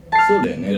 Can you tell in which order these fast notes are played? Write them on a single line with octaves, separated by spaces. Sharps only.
A5 C7 F6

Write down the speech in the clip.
そうだよね。